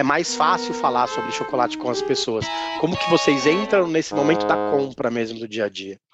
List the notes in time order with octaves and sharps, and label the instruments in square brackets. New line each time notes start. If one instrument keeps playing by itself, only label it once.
[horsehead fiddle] B3 A#4
A4 C5
D#4
G4 G#4
[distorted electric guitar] E4 [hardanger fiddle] G#5 A#5
[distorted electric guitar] C#5 [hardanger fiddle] D#5 G#5
[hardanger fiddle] A3 C4
[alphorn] G#2